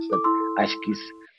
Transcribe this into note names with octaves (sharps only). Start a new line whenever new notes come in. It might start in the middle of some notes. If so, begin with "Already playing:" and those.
Already playing: E4
A4 D6
E4 C6 E6
A4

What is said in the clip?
Portanto, acho que isso,